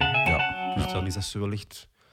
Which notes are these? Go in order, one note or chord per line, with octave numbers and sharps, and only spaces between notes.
C#3 F#5 A5
E5 G#5
C#4 F#5 A5
F#5 A5
F#3
F#3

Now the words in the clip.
Hè. Ja. Dus ja. dan is dat zo wel echt